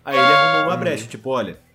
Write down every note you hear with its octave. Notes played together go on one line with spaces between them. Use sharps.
C#5 F5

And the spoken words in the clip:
Aí ele arrumou uma brecha, tipo, olha,